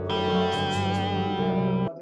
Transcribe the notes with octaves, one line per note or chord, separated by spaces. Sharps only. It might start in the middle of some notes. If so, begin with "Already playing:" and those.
Already playing: G1 F#2 B3
G3 A3
F#3
G1
G2
B3
F#3
C2
C3